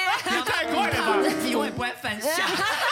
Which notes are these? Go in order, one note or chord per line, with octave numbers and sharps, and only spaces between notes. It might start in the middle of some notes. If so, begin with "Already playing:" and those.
A#3 E4
F#2 G3 D#4 G4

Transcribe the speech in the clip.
没有太快了吧自己我也不会分享。